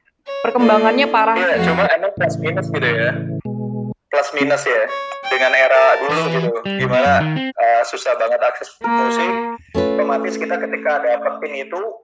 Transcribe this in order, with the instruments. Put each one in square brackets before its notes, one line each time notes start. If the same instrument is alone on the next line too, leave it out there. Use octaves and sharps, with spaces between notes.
[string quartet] C#5
A#3 F4 A4 D5 D#5
C#4
F2 F3 F#4 F5
[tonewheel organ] A2 C#3 E3
B2 G#3
[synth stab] C#3
[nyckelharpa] C#5
G5
A#4 A5
[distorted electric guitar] E3 G#5 [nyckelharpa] B4
[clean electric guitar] G3
C2
B3
F#2
D#3
C4
[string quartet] A#3 [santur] A#4
[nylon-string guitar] A3 C#4 F4 B4